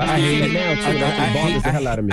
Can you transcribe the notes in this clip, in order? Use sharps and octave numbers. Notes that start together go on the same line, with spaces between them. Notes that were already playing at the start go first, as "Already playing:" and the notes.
E3
F3
A3
A3
G#3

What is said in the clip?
I still see that now too. and it- it bothers hate, the hell out of me.